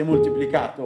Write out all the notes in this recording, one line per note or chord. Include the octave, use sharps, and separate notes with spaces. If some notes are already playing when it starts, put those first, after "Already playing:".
G#4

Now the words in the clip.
è moltiplicato